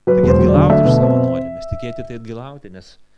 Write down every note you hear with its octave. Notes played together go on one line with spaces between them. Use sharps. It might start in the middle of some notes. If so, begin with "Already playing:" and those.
F#3 B4
E1 C5
F#3
D5
D3
A3 E5
B2
C4